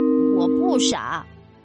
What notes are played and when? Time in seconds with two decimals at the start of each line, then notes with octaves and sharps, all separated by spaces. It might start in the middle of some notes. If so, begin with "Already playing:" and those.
Already playing: C4 D#4 A#4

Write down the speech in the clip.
我不傻。